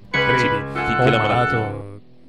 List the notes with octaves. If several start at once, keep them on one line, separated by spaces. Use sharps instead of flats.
C#2 B4 G#6 C#7
F4 G#4 A4 F#5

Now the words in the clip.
brevi, Sì, o un la malato malattia-